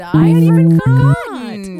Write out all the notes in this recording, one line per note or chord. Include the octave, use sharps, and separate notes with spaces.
D#3
E3
C3
C#3